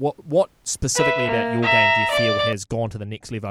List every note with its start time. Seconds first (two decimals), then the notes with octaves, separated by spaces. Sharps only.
0.95 B4 E5
1.27 A#3
1.63 E5 A#5
2.10 D5 D6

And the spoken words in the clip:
What what specifically about your game do you feel has gone to the next level